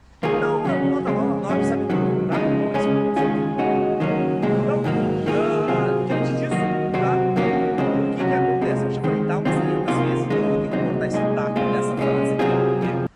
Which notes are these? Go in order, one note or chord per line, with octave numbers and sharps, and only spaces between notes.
D#2 D#3 A#3 F4 G#4
F2 C#3 F#3 C#4
F2 C#3 G#3 C4
G#2 F#3 C#4 G#4
C#2 C3 D#3 F#3
C#3 F3 G#3 C4 D#4
C#3 G#3 C#4 G#4
D#3 G#3 C#4 F4 G#4
D#2 C#3 G#3 D#4 F#4
D#3 F#3 A#3 C#4
C2 A#2 G#3 C4
G#2 D#3 F#3 A#3
D#3 A#3 F4 G#4
C3 F#3 C4 F4 G#4
C3 F3 A#3 D#4
D#3 F#3 A#3 D#4 F#4
C3 F#3 C4 F#4
F2 D#3 A#3 C#4 F#4
C#3 F3 G#3 C4
C3 F#3 C#4 F#4
F2 C3 F3 G#3
D#3 G#3 C4
D#3 F#3 C4 F4 G#4
C3 D#3 A#3 F4
D#2 C#3 G#3 D#4
C2 A#2 F#3 C4 D#4
C2 A#2 G#3 D#4 G#4
C2 A#2 G#3 C4 F4
C2 A#2 G#3 C#4
C3 F#3 C4 F4 G#4
F2 C3 F3